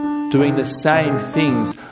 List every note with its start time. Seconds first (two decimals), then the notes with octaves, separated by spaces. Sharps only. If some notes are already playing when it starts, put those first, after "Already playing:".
Already playing: D4
0.38 C3 D#3
0.92 C3 D#3 D#4
1.06 G#3 G#4
1.33 D4 D5
1.48 A#2 F3